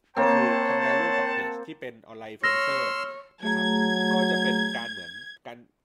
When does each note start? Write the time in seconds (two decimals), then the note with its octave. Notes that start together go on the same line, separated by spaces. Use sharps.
0.17 A#3 C4 C5 C#5 F#5 A5
2.44 C#5 C6 E6 F6 A#6
3.43 F#3 A3 G#4 A#5 G#6